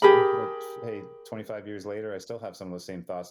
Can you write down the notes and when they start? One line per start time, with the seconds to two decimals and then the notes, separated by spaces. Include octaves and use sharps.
0.02 G4 G#4 A#4 B5